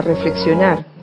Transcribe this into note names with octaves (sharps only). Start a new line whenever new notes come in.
F#2 C#5
A#4
F#2 A#4
B4
G#3 G#5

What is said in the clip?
reflexionar.